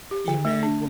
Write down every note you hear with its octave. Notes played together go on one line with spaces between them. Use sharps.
G4
D3
A3
D4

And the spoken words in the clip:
y me